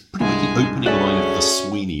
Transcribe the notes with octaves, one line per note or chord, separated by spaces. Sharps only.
C2 G2 G#3 G#5
A3 C#4 F#4 G#4 D5 E5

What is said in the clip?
pretty much the opening line of the Sweeney,